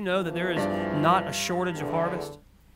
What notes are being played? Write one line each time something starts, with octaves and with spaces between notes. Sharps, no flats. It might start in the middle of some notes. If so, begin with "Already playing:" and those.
E2 E3 F3
G2 D4 D5
E2 D3